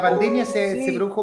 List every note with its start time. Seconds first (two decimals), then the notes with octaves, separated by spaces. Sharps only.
0.06 B4
0.16 G#4
0.26 C#5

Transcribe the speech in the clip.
pandemia se, se produjo